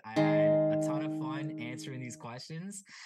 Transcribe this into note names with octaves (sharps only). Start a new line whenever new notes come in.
D#3 G#3 A#5 C6